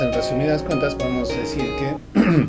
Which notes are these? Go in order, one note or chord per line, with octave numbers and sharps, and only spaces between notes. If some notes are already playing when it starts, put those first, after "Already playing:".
Already playing: D#5
F#2 C#3 F#3 C4
D#5
C#5
F#2 D#3 G#3 C#4 A#4
G#4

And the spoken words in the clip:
en resumidas cuentas podemos decir que